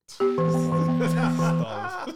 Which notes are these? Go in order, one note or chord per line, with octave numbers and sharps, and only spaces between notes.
B3 G4
E3
B3
E3
B3
E3
B3
E3